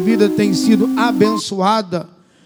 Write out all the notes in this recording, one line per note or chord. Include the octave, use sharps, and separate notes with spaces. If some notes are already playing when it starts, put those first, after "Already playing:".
Already playing: F#4
D#4
D#4
C4
C4
C4
D#4
D#4
C6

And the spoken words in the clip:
vida tem sido abençoada,